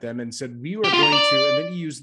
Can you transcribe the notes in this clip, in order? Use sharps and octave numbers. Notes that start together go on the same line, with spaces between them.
G4
F4
A#5
D5